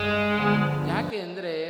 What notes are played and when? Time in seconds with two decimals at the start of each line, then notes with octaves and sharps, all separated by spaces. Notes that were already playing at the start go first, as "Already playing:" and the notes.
Already playing: G2 G#3
0.38 D3 F3 B3
0.84 G2